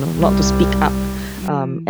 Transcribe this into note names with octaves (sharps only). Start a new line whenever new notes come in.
C2 G3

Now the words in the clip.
know not to speak up um, mm.